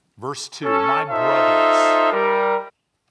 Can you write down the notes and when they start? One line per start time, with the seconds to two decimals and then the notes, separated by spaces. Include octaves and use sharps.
0.64 C#4 A4
1.10 D#4 F4 A4 C5 E5
2.12 G3 A#4